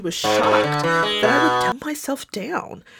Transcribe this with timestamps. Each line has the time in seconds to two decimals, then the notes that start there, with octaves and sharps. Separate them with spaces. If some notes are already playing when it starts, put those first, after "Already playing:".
0.24 G#2
0.43 G#2
0.63 D3
0.83 E3
1.03 G#3
1.23 B2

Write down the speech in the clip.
was shocked that I would dumb myself down